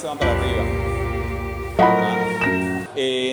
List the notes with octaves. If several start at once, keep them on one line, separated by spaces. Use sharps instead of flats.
C2 F2 A#2 F3 C#4 G4 B4 D5
A2 F3 F#3 A#4 D#5 F#5 B5
F#2 A#6 E7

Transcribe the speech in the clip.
se van para arriba. ¿Está? Eh,